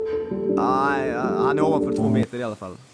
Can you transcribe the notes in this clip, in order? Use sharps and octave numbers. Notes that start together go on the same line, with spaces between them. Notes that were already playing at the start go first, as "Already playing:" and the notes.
Already playing: A4
A4
G3
D4
A4
A4
A4
G3
G3
D4
A4
A2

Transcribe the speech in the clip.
Nej, han är ovanför två meter i alla fall.